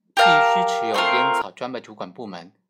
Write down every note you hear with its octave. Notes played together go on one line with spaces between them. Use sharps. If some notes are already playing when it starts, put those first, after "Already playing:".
G4 A#4 F5 A5
A3 C4 F4 A#4